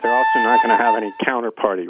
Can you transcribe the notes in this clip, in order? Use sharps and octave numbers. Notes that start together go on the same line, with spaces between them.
A5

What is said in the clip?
they're also not going to have any counterparty